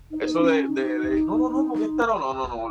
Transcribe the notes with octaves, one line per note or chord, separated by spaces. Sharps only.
D#4
C#4
D#4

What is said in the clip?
eso de, de, de, no, no, no, porque esta no, no, no, no.